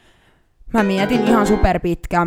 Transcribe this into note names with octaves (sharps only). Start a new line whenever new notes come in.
B4 D#5
D3 G5
B3 F#4 G#4
C4 F#4
D#4 C6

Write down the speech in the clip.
mä mietin ihan super pitkään.